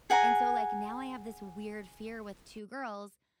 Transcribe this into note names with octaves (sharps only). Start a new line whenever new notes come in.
G#4 F#5 G#5 A#5